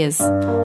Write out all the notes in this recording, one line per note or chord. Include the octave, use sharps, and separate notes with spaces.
G2
A#3